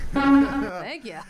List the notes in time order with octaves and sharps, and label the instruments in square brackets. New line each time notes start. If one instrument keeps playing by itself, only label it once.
[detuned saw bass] C#4